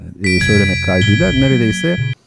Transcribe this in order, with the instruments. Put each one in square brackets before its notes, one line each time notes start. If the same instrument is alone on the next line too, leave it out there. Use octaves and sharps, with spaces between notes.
[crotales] B6 D7
[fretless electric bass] F2 C3 F#3 [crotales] G#6
[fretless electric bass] G#2 B2 F#3 [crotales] G7
[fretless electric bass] A1 D2
F#3 A#3
A#2 C#3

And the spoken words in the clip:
e, söylemek kaydıyla neredeyse